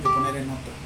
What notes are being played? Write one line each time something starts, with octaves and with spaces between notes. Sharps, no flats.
G4 D6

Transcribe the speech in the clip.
que poner en otro.